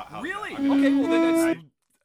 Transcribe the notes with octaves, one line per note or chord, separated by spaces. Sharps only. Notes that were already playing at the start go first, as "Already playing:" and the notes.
C#4
E4